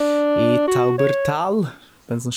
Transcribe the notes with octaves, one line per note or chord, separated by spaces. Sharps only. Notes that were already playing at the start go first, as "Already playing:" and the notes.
Already playing: D4
F#4
C#5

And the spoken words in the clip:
i Taubertal, på en sånn